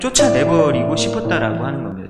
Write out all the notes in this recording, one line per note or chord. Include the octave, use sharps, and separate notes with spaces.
A2 D5
E3
D5
A2
A#3
A2
E3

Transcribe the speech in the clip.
쫓아내버리고 싶었다라고 하는 겁니다.